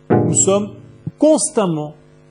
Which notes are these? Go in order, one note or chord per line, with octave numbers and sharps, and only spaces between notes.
G2 A#2 D3 G#3 F#5